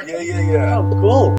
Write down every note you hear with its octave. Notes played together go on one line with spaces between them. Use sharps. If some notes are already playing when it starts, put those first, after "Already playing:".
G2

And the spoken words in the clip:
yeah, yeah. Oh, cool.